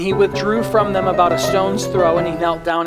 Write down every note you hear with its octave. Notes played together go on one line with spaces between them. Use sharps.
C#2 A4
C#2 C#5
C3 D5
C#2 D#5
E5
C#2
D#5
C3
E5
D#5
F3 E5
B4
C3
C#5
C#2
D5
E3 E5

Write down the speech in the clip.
he withdrew from them about a stone's throw, and he knelt down